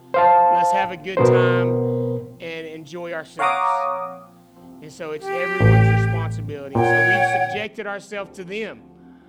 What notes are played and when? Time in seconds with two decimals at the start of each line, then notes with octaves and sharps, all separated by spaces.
0.14 C5 F5 A5
1.17 B2 B3 A#4 C5
3.39 C#5 F5 F#5 A#5 D6 D#6
5.19 G4
5.60 A1
6.75 A#2 C#5 F#5 G5